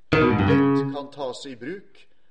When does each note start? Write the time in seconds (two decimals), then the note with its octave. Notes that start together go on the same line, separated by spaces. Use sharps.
0.13 D#3
0.22 B2
0.30 G#2
0.39 G2
0.48 C#3